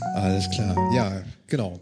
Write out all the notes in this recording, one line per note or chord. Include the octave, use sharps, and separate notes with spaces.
F5
F#3 F#5
F#3
F#2
A3
F#3 A#5